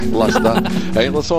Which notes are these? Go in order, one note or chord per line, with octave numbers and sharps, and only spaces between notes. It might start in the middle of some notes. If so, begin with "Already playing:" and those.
Already playing: A3 B3 F#4
A3
F#4
F#3
F#3
E4
E4